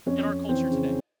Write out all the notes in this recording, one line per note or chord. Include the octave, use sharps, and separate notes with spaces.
F2 C#4
F2
E3 C4
C#3